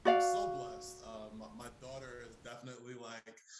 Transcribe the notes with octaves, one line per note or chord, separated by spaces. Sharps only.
F#4 D5 F5